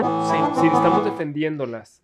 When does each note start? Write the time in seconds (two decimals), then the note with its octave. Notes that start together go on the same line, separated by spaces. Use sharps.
0.01 A2 E3 B3
0.29 E4
0.42 D4
0.55 A2 E3 C4
0.73 B3
0.91 B3